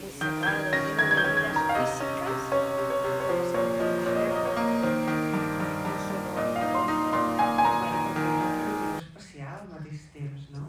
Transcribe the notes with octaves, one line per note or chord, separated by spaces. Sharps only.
D#3 G6
G6
D#3 G#6
C#4 A#6
D#3 G#6
G#6
G6
C#4
G#6
D#3
A#5
F5
C3 D#5
C#4
C3
C#4 C#5
C3
C#5
C3
C#5
F3 C5
A#2 C#5
F3 D#5
A#2 C#5
D#5
C#5
A#3 D#5
C#5
A#3
D#3 C5
D#3
G2
G2
G2
G2
A#2 D#5
F5
D#4
C6
D#4
A#2 C6
A#2 G#5
G#5
A#2 A#5
D#3
D#3
D#3
G#3